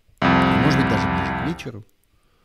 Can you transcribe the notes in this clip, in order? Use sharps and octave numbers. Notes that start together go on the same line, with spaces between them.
C2 F2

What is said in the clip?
и, может быть, даже ближе к вечеру,